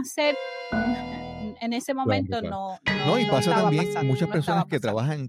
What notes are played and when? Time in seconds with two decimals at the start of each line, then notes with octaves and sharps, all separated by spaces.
0.24 B4 C5 F5
0.72 E1 D#2 A3 B3 F#5
2.88 D3 G3 A#3 G#4 B6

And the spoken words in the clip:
hacer, en ese momento no, no. No, y pasa también muchas personas que trabajan,